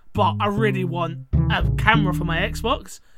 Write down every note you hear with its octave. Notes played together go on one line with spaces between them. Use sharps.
G#2
C3
D2 C3 D#3 E3
A#1 A2 C#3
D1 D#3 D4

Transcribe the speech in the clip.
but I really want a camera for my Xbox."